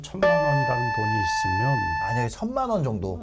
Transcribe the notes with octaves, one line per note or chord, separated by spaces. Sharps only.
D5 A5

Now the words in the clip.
천만 원이라는 돈이 있으면 만약에 천만 원 정도